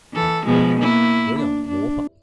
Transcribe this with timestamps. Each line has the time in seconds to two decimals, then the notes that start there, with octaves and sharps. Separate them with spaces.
0.13 E3 A4
0.46 B2 F3 G#3
0.80 A#3 E4
1.39 D4
1.68 D4